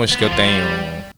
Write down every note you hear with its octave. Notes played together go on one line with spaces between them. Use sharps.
B3
F3
F4
G3